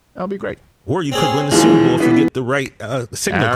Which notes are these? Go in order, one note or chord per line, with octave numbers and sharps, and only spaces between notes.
C4 C#4 G#4
D#2 E3 F3 G#3
E3 B3 B6